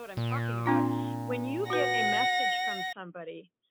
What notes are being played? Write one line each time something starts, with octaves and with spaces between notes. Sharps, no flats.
A#2
C4 D4 F4
F#4 B4 F#5 A#6